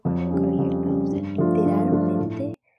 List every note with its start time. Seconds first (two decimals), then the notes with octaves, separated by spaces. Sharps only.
0.05 F2
0.31 C#3 G3
0.58 F2
0.85 C#3 G3
1.12 G2
1.38 F3 A3 D4 F4
1.66 G2
1.92 F3 A3 D4 F4
2.19 A2